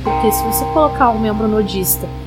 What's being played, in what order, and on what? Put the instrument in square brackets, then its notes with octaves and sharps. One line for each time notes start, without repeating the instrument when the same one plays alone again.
[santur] D#4 A#4 [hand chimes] G5 C6